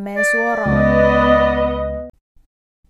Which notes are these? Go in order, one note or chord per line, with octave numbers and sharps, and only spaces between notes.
D5
C#2 B3 D#5